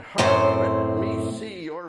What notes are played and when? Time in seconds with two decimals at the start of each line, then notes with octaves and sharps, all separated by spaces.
0.18 F#2 A2 A3 C4 C5